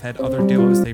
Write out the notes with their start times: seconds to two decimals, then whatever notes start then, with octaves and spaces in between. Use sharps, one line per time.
0.19 C4
0.38 G3
0.58 F4